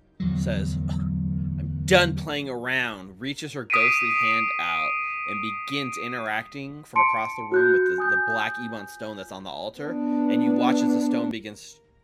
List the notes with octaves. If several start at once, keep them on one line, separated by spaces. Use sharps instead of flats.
D1 E2 F3 F#3
D#6 B6 C7 D7 D#7
A5 C6 C#7 D7
F#4 F#6 G6
G#5 D#6 G6
B3 D4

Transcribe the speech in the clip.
says, "I'm done playing around." Reaches her ghostly hand out and begins interacting from across the room with the, the black Ebon stone that's on the altar. And you watch as the stone begins